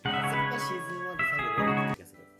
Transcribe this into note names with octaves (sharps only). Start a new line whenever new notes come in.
C#3 G#3 D#4 F#5
E5
C#5
B4
C#5
E5
G#4
C#3 G#3 D#4 G#4
F#4
C#5